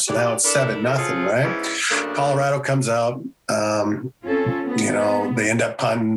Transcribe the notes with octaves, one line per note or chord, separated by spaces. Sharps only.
E3 D4 F#4 G4 D5
D4 E4 A4 A#4 D5
C3 F3 E4 A4 A#4
F3 F#3 F4 G#4 A4
G#2 B3 C#4 E4
F#2 C#3 A3 A#3 D4
C4 C#4 F4 A4
B3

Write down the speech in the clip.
So now it's seven nothing, right? Colorado comes out. Um, you know, they end up punting.